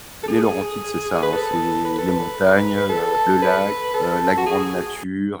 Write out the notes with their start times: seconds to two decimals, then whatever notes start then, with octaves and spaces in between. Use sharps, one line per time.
0.23 A4
0.28 G#4
1.22 B4
1.32 A4
1.85 B4
1.98 A4
2.11 B4
2.78 B4
2.89 A4
3.42 B4
3.94 A4
4.37 F#4
4.46 G#4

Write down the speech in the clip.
Les Laurentides, c'est ça, hein, c'est les montagnes, euh, le lac, euh, la grande nature,